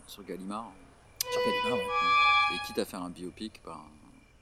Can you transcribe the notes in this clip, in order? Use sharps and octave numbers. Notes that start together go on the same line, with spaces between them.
B4
G#5 D6